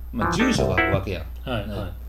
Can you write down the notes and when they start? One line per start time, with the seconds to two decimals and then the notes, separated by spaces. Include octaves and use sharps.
0.21 E3 F3
0.40 D4 D#4 G4 A4
0.59 C2
0.78 E4 F4 A#4 C5 E5 F#5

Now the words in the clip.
まあ、住所が書くわけやん、はいはい。